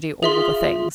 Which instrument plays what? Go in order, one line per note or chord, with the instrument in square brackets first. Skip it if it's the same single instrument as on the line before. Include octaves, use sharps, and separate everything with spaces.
[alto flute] F4 [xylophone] G#4 E5 C6